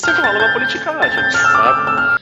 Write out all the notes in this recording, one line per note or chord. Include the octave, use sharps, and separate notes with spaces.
F6
G6
A6
G6
A6
G6
F6
E6
D6
E6
E6
F6